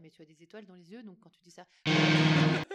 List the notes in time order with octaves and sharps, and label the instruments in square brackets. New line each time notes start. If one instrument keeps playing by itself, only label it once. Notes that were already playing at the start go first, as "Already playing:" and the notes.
[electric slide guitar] D#3 F3